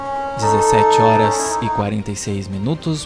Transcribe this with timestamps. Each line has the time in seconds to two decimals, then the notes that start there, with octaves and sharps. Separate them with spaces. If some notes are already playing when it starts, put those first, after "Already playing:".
Already playing: C#4
0.42 D#4 A4
1.23 C#4
1.38 E4
1.51 D#4
1.65 D#4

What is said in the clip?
17 horas e 46 minutos.